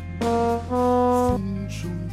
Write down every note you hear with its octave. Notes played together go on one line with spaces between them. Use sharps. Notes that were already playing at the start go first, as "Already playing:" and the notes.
A#3
B3